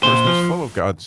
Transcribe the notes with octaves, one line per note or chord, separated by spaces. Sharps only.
A#2 C5
F3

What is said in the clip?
person is full of God's